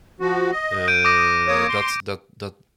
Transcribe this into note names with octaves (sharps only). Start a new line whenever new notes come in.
F3 F#4
D#5
G6 D7 D#7
D6 D#6 A#6
A#3 C#5 D#6
C6